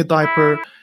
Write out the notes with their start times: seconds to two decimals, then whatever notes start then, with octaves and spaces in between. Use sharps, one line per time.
0.23 E4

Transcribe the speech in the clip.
a diaper